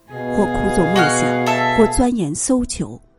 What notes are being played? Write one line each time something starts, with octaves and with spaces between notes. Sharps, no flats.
B2 G#4 F5
F#4 F#5 F6
A4 E5 A5